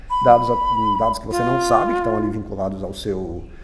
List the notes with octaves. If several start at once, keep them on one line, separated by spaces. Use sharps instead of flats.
B5
F4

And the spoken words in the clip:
Dados, dados que você não sabe, que estão ali vinculados ao seu,